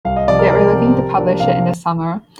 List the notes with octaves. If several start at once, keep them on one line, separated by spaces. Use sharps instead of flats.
C2 F5
D#5
C3 F3 C4 D5
A#4
C2 A#4
C3 F3 C4
C3
F3 A#3 D4
C3 F5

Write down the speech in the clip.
Yeah, we're looking to publish it in the summer.